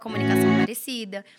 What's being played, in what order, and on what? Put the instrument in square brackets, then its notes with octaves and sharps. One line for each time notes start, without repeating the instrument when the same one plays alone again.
[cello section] A2 E3 C#4 F#4